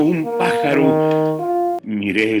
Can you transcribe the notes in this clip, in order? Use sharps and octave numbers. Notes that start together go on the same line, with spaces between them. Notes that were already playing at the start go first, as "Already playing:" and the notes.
A#3
D#3
F4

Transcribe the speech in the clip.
un pájaro. Miré